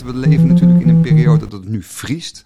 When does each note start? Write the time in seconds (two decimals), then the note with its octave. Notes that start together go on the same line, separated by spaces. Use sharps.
0.25 D#3
0.38 E3
0.50 F3
0.62 F3
0.85 E3
1.10 D#3
1.26 D#3